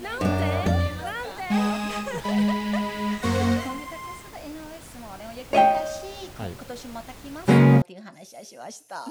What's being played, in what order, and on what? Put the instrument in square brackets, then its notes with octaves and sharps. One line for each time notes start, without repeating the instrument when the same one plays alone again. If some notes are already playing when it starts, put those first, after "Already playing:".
[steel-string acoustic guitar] F#2 D4
[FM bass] F2 [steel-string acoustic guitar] D5
[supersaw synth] G#3 G#5 D#6 E7
G#3 B5
F#2 A#3 C5 F#5 C#6 A#6
C6
[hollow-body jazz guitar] C#5 D#5 E5 G5
C#3 F#3 G#3 A#3 B3 C#4